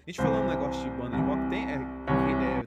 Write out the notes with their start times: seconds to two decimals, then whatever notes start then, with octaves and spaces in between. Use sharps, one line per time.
0.18 C2 C3 E3 C5
1.13 C2 C3 E3
2.07 C2 C3 E3 C#5